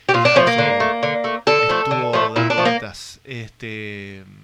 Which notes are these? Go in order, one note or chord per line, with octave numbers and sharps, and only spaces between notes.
G4
A#2 F4
D4
F3 A3 C#4
A#3
D3
A3
D3
A3
D3 A4
F3 A3
D3
F3 A3
A#2 E4
D4
F3 A3
A#3